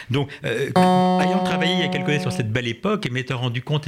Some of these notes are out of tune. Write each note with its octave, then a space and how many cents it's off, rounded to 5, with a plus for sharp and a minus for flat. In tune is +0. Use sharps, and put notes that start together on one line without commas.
F#3 -20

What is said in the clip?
Donc, euh, ayant travaillé il y a quelques années sur cette belle époque et m'étant rendu compte